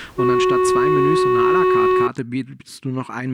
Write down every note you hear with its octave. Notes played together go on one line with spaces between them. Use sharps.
F#4